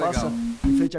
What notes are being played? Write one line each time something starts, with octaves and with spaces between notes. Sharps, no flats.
A#3
C#4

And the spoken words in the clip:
passa legal. em frente